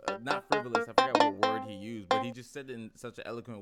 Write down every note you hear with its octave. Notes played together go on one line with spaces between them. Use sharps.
G3
G3
G#3
A#3
C4
D#4
D4
C4
C4